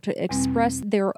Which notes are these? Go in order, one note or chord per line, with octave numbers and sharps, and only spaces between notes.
E2 B2 G3 C4